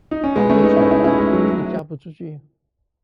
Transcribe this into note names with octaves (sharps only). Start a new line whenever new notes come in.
D#4
C#4
G#3 B3
A3 C#4
B3 D#4
C#4 E4
C#4 E4
C#4 E4
G#3
F#3